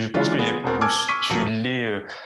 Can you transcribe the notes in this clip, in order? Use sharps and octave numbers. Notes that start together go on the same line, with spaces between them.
E3 F#3 G#3 C#4 D4 F4
B3 F4 G#4
E1 B2 C4 A#4
G#5 A5 D6 E6 F6 G#6
C#6 D6 B6 D#7
D#1 F3 F#3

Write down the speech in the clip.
Je pense que j'ai postulé euh,